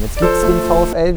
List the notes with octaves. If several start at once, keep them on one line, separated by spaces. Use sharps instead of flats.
D5
F3 A4 C5
A3
F3